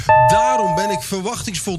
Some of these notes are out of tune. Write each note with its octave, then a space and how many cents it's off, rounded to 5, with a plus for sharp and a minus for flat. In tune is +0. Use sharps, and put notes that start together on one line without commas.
D#5 +0 A5 +0